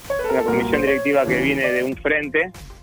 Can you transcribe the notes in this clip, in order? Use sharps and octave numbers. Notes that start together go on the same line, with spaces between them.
C#5
B4
A4
A#4
A4
C2 A#2 F#3 A#3 A#4
A#4
C5
C#5
D#2 C#3 E3 G3
D5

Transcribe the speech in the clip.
Una comisión directiva que viene de un frente